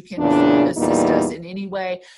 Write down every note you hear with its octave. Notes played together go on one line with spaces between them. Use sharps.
E2 A#2 C#3 D4
E2 A#2 G3 A#3 D#4